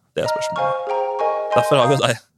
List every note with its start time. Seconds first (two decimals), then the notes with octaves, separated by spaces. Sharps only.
0.24 D#5 A#5 F6
0.56 C5 F5 G#5 C#6 F6
0.87 G#4 C5 G5 A#5
1.19 A#4 D#5 G#5 C#6
1.50 A#4 D#5 G#5 C6 G6
1.82 F5 A#5 D#6 G6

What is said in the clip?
Det er spørsmålet. Derfor har vi jo deg,